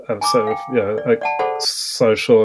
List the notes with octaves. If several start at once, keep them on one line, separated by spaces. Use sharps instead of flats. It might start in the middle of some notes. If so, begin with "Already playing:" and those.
G#5 A#5 D6
F5 G5
D5
D5 F#5 A5
G#4 A4 C5 D5 F#5 B5